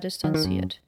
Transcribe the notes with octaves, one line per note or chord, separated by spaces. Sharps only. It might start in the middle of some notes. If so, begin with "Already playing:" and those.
D#3
D#3
F#2